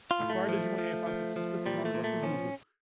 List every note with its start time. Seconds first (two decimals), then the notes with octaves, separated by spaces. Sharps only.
0.11 F4
0.20 A2
0.30 A3
0.49 F3
0.78 F3
1.07 F3
1.36 F3
1.66 A#2 G3
1.85 A3
1.94 A#2
2.04 A3
2.23 F3 C#4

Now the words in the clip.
acorda de manhã e fala assim, eu preciso pesquisar um negócio no Google,